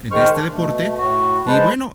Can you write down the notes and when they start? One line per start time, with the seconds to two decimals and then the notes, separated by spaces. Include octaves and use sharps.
0.12 D#3 G#3 C5 C#6 F6
0.34 D4
0.52 B2 A3
0.98 A2 F#4
1.47 G#3 B4 C5 A5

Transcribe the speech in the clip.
en este deporte. Y bueno,